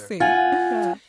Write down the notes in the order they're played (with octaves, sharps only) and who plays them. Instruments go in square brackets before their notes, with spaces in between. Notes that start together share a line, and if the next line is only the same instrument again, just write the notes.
[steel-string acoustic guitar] F4 F#5 G#5